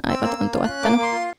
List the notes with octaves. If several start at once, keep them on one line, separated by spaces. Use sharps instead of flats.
C4 E6
A#3 E6
A#3
F4
C#4 F#6
A#3 D6
A#3
C6
F4